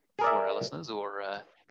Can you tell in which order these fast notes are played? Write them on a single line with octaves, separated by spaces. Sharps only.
G#4 A#4 D5 E5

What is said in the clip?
for our listeners, or uh,